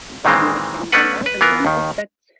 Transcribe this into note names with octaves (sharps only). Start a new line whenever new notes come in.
A#2 D#3 E3 G#3 C4
A3 B3 C#4 D4 B4 F#5
B4
E3 B3 F4 A#4
D#2 D#3